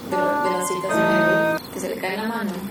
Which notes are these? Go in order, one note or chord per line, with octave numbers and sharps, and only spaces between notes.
D4
C6
E3 A3 D#4 D#6